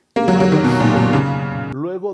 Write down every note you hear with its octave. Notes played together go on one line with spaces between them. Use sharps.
A#3
F#3
F#3
D#3
B2
A#2
A#2
C#3